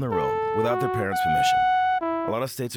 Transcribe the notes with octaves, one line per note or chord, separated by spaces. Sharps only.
A4
F#4
F#5
E4